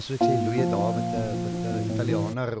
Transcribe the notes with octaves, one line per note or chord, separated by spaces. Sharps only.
A#2 F4
A#2
F3
F3
A#2
A#2
F3
F3
A2
A2
E3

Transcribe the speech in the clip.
soos ek sê Louie daar met 'n uh, met 'n uh, Italianer